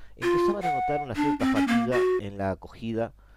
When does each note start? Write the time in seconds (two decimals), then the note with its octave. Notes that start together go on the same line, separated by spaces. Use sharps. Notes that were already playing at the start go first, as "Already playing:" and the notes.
0.23 F4
0.62 F#5
1.16 D4
1.40 C4
1.56 C#4
1.68 A#3
1.92 F#4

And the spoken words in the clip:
empezaban a notar una cierta fatiga en la acogida